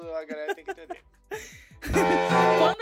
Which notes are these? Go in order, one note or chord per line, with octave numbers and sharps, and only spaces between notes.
F2
F2 B2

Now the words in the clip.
a galera tem que entender. Quando